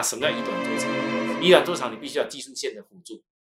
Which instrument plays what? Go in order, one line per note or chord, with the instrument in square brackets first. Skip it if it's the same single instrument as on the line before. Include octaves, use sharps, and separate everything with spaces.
[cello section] C#3 A#3 E4 C5 D5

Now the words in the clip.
什么叫以短做长？以短做长，你必须要技术线的辅助。